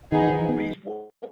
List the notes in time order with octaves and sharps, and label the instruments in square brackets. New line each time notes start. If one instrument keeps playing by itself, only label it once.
[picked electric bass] D#3 [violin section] B3 D#4 G#4
[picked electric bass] E3
D#3
E3
B3